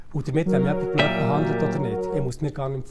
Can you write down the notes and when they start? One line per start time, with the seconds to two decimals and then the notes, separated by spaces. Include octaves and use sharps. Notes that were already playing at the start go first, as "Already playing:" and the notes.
0.46 F#3 A#4
0.99 A#2 G3 E5